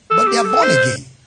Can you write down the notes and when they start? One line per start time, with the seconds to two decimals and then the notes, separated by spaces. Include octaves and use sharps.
0.10 A4
0.28 G4
0.45 A4
0.63 C5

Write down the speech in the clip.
But they are born again.